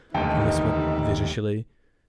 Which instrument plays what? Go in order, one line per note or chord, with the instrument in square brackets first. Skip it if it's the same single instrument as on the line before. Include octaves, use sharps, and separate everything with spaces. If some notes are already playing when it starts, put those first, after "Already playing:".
[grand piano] F1 G5 A5 [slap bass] D#2 D3 [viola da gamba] E3 G3 [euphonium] D#4